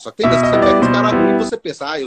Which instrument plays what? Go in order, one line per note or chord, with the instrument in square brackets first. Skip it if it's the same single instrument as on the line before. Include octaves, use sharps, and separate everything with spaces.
[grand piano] B2 E5
D#5
G3 B3 E4
D5
B2 C5
G3 B3 E4